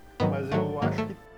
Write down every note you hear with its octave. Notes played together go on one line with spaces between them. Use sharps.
G#2 D#3 F#3 B3
G#2 D#3 F#3 A3
G#2 D#3 F#3 A#3
A3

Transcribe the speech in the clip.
Mas eu acho que